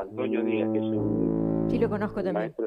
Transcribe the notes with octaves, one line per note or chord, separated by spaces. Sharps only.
A2
A1